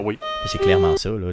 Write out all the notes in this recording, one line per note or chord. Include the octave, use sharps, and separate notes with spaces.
D#5
G4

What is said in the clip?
oui. Puis c'est clairement ça, là.